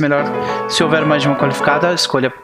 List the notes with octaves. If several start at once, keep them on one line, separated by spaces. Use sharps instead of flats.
B2 G#3 B3 F#4 A4
G#4 B4
A4 C#5
E2 B2 G#3 B3
C#5
B4 D5
C#5 E5
C#3 G#3 B3 B4 D5
A4 C#5
B4 D5